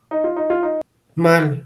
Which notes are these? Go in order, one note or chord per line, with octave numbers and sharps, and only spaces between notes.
D#4
F4
D#4
F4
D#4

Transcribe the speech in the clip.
Mal.